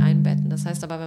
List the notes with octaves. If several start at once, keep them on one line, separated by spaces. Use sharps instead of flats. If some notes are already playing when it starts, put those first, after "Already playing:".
Already playing: D3 G3